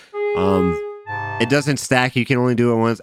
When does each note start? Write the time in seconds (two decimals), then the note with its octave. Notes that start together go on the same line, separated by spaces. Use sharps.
0.14 G#4
1.07 G#2 C3 A5